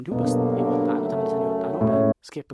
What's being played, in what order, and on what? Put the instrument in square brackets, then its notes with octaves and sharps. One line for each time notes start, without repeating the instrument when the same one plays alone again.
[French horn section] G2 D3 F#3 A#3 [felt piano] B2
[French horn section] F#2 C#3 F#3 A3
[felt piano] A2 [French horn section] G#3 C#4